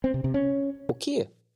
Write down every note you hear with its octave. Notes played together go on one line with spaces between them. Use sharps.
C4
C3
C3
C#4